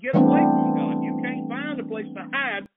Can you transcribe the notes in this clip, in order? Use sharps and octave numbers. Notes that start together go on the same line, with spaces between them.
E3 G3 A3 B3 C4 D4